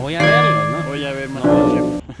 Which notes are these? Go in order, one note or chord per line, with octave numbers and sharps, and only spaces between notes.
D#3 D5 G#6 C7
B1 F3 D4